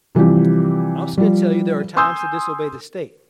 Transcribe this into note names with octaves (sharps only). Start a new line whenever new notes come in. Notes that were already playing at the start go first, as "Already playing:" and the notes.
C3 E3 F3 G3 G4
F3 G3
G#5 C6 D#6 E6 G6